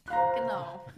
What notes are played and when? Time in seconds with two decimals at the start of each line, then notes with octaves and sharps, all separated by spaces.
0.08 F#6
0.10 F5
0.13 A#5
0.16 C5